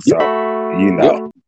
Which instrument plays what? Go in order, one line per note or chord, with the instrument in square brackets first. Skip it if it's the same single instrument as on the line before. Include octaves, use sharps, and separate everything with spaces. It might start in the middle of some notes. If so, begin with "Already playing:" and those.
[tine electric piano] A3 F#4 E5 B5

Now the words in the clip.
So you know, yep.